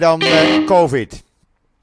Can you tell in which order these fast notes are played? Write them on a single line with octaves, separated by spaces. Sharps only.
G4 C5 D#4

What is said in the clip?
dan uh, COVID.